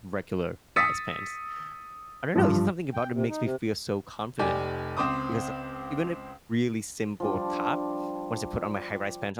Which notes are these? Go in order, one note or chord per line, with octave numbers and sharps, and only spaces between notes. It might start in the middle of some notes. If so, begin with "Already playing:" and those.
D#6 E6 A6 B6 C#7
G2 F3
G5
C3
D#4
C3
F1 G4 D5 G#5
C#2 C4 C5 D6 D#6
F3 G3 D4